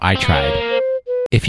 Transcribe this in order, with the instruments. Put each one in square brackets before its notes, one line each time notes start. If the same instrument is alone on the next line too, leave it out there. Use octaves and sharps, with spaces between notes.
[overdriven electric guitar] C4
B3
[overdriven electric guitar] A#3 [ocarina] C#5
[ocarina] C5
B4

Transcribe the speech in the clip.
I tried. If